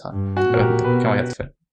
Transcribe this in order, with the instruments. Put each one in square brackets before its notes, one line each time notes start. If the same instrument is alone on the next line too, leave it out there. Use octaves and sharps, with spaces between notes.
[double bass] G2
[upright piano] F#4
[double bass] A#2
[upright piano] A#4
G4
[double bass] B2 [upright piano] B4